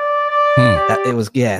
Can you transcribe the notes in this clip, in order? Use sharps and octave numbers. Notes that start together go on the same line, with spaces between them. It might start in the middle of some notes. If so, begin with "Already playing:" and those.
Already playing: D5
D5
G4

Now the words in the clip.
Hmm. That it was, yeah.